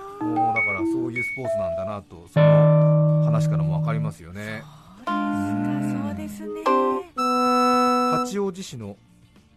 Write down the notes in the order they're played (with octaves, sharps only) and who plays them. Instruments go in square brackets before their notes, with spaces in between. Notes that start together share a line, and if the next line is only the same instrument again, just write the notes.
[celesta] D#4
G5
C#7
E4
C#7
E5
[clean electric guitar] D#3 D5
[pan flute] G#3 [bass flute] D4 [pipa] F4
[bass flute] G#4
[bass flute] C4 [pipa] D4 C5 [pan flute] G4
[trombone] B3 [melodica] E6